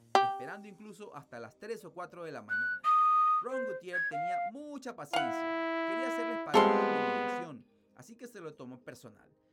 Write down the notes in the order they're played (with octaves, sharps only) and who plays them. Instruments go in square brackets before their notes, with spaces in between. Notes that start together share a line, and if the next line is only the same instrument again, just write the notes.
[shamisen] G4
[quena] F#6
D#6
C5
G#6
F5
[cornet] E4 [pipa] F5 F#5
[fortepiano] G3 G#3 C4 [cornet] B3 [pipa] F4 A4 C6